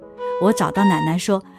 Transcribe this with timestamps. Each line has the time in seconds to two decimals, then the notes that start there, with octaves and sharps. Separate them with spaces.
0.18 B4
0.75 A#5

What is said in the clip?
我找到奶奶说